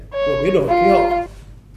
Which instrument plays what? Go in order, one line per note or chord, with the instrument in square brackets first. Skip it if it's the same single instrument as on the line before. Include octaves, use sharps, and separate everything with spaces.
[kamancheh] C#5
F4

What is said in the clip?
của biến đổi khí hậu.